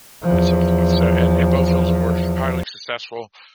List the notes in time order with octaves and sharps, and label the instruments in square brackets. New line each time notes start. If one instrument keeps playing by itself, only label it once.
[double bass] E2 F3